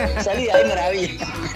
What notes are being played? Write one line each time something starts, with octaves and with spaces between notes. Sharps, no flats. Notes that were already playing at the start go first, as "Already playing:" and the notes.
Already playing: C#5
C#5